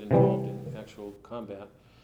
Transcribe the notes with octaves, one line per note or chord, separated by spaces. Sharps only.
C3 E3 G3